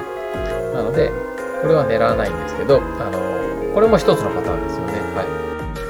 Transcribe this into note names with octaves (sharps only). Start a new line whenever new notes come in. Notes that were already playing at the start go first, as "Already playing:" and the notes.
Already playing: F#4
E5
F#4
A#4
D#4 A#4
C4 B4
C4 C5
C5
D#4
B4
C#4
E4
C#4 A#4
G#4
E4 A4
C#4
G#4
C#4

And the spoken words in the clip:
い。なので、これは狙わないんですけど、あの、これも一つのパターンですよね。はい。